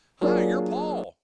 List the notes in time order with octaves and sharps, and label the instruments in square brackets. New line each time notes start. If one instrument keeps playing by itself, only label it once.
[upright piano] F#3 A#3 D4 F4 G#4